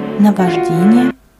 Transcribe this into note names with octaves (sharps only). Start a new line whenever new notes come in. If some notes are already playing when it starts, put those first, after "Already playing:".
Already playing: D3 F#3 A3 C4
F#4
F4
F#4
D3 F#3 A3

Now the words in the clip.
наваждение